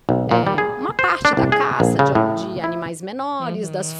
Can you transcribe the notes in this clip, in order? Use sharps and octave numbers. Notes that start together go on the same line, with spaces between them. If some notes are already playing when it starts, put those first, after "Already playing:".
B1
A#2
G3
G#4
C5
D4
C2
G#4
A#1
C#3
A2
E4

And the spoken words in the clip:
é, uma parte da caça de, de animais menores, das Uhum.